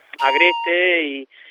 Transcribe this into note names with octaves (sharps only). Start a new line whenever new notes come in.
A#5